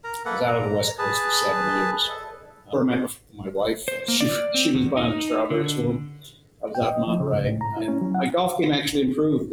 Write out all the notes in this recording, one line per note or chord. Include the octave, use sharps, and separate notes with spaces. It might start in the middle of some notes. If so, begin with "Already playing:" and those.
A#4 A#5
A#3 A4 B4 F#5
A#5
G#4 B4 A5
A4
C5
A#3
D5
C4
E2
D#4
D3
G5
D#5
F3
C#3
G#2
A2
A#5
E4
C#4
F#3
F#5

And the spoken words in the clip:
I was out on the West Coast for seven years. I remember my wife, she, she was buying the strawberries for them. I was out in Monterey. And my golf game actually improved.